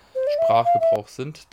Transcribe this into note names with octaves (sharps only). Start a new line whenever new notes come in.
C5
D5
E5
F5
F5
E5